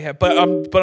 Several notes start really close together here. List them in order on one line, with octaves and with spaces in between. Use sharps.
D#4 G4 C#5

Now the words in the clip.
have, but I'm but